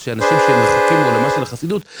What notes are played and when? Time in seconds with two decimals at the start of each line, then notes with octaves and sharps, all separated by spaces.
0.21 D4 G#4 B4 C5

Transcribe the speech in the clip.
שאנשים שהם רחוקים מעולמה של החסידות,